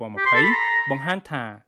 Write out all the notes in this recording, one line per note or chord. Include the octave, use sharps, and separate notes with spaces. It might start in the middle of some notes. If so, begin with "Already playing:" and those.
G4
C6
A4
B5
A#5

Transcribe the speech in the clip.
2020បង្ហាញថា